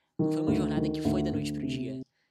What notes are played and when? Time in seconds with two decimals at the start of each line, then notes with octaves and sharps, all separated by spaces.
0.19 D#3
0.47 D2
0.77 D#3
1.05 D2
1.33 D2
1.62 C3